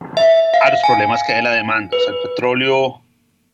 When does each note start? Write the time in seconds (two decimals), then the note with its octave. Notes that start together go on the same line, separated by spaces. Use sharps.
0.17 E5
0.54 F5
0.84 G#5
1.92 B4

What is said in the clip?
a los problemas que hay en la demanda. O sea, el petróleo